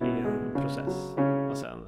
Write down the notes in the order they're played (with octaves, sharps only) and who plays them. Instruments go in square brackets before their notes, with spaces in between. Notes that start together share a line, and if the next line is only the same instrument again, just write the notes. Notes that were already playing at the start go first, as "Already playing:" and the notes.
Already playing: [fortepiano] B2 B3 C#4 E4 F#4
G#3
C#3
F#3
C#3 C#4